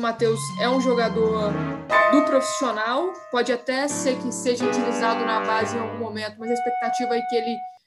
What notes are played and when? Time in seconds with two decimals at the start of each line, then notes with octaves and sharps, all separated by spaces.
0.19 C#3 C6
0.49 F#3
0.86 E2
1.22 D#3 A3 C#4
1.90 D#5 E5 C6 A6 C#7
3.90 A2 F#3 D4
4.60 G2 B3 G#4
5.60 G#2
6.41 F#5